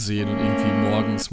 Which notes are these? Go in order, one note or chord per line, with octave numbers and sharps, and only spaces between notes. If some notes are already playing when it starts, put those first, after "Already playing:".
A3 A#3 C#4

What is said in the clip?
sehen und irgendwie morgens